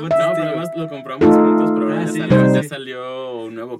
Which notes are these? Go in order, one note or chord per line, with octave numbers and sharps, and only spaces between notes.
E5
A3 D#4 F4 A4
C3 G3 D#4 C5